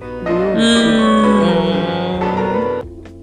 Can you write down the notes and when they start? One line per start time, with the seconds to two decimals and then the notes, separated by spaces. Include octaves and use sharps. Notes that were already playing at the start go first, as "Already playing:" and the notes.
Already playing: B3 D#4 F#4
0.26 F3 A3 D4 F4 D#5 D#6
0.75 G3 B3 E4 D5 D6
0.99 C#5 C#6
1.23 A3 C#4 F#4 B4 B5
1.48 A#4 A#5
1.72 D#3 G#3 C#4 F#4
2.21 B2 F#3 B3 D4 A4 A5
2.37 A#4 A#5
2.53 B4 B5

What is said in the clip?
るよううな気うん。